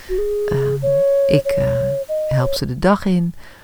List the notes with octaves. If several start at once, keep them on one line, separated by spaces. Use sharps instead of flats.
F#4
G#4
C#5
C#5
D#5
C#5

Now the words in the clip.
uh, ik eh, help ze de dag in.